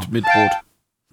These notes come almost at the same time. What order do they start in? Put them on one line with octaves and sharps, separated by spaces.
A5 F5 G5